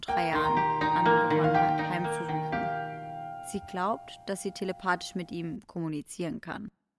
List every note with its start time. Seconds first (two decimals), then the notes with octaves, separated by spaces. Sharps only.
0.08 A#3 G5
0.33 D#3 C6
0.44 A#5
0.57 G4
0.81 D#4 A#5
1.05 A#3
1.30 D#3
1.44 F5
1.54 G4 G5
1.79 D#4
2.04 A#3
2.28 D#3 G5
2.52 G4 F5